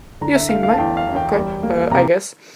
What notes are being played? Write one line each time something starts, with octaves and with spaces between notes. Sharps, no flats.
D3 A#5
E5
A3 F5
F5
A5
E2 G5
F5
E1
G5
G3
A#3
C3 A#5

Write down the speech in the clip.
E eu assim, bem, ok, uh, I guess.